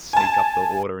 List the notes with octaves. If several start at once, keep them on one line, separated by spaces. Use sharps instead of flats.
G#5 A5